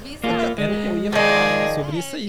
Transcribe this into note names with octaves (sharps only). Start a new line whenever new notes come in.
A#3 F4
G#3
D#3 F3 G#4 D5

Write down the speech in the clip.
Visão. Era o que eu ia falar sobre É, isso aí.